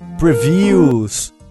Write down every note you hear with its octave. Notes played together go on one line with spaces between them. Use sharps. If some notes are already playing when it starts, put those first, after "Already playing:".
Already playing: F3
A#4
F2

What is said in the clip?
previews,